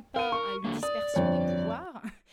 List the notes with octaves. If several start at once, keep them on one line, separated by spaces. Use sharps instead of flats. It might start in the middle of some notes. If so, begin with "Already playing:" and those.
A#4 F5 D#7
C#6
D3 A#3
D5 D#6
G1 F2 C#5